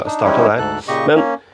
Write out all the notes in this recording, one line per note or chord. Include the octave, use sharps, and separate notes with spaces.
D4 D#4
E3 G3 G#3 C#4 D#4 E4
D2 G#2 A4 F#6
A#2 C#3 G4 D#5 C#6
A#3 C#4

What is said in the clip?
Ja, starta der. Men,